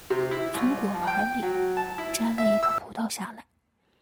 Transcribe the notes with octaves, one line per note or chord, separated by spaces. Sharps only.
C3
E4
C2
F3
G5
F#3
A5
E4
E5
E6